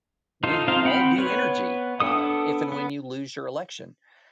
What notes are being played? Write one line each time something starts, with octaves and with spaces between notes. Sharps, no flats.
D#4 F4 A4 C5
C4 D#4 F4 C5 F5
C4 F#5 G5 B5
B3 B4 C#5
B3 D4 A4 D#6
B3